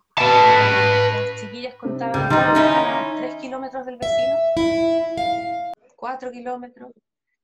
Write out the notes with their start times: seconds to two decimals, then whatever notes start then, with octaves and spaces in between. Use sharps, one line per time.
0.18 B4 A5
1.85 C3
2.14 C#2 G3
2.30 D#3 G3 D#4 A#5 C6
2.55 C#4 D#4 E4
4.02 E5
4.57 E4
5.17 F5